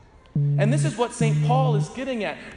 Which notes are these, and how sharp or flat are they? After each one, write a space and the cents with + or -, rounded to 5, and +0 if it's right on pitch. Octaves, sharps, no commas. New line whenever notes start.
D3 -40
D3 +30